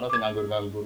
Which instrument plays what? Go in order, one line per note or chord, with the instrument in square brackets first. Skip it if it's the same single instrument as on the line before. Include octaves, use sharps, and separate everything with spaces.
[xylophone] D6 G#6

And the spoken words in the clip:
no sing nganggur-nganggur,